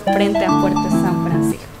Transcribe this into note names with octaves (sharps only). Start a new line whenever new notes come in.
G3 E4 D5 G5
E5 A5
D3 A3 D4 A5 D6
A5 D6
E3 A3 C4 E4
D3 A3 E4